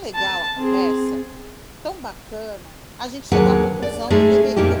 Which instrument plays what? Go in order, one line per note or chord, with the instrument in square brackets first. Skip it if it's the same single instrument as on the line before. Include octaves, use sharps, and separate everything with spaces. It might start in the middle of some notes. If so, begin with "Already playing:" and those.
[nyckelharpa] A5
C4 G#4
[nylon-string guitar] D#2 D3 F#3 G#4 B4 F#5
D5
G#3 A3 C#4 D#4 G#4 A4
F2 A#2 D#4 E4 G4